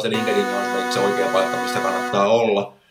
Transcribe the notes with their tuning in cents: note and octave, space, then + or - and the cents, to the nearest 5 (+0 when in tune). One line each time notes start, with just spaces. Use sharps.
B3 +0 F#4 -25